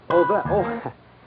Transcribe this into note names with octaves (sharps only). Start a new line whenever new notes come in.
B4
D#2
A#3